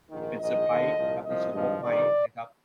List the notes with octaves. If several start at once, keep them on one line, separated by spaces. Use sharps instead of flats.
A#1 G#2 D#3
A#1 G#2 D#3 D#5
D#2 D3 F3
C2 A#2 F3
C2 C3 F3 D#5
G#1 G2 F3
G1 F2 D#3 D5